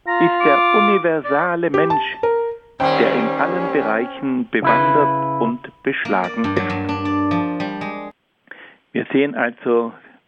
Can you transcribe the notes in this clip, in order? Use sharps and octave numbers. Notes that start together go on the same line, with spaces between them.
F4 A#5
D6
D5
G4
A5
A#4
D#2 G3 C#4 C5 G5
C#3 E4 B4
A#3
D5
G2
F#3
G2
D4
D5
F3
G3
G#3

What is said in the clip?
ist der universale Mensch, der in allen Bereichen bewandert und beschlagen ist. Wir sehen also